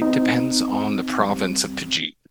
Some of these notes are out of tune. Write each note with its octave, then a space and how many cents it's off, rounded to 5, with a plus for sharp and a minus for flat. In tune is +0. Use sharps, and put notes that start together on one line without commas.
C4 -25 D#4 +0
G3 +0 C4 +0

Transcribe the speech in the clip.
it depends on the province of Pajit.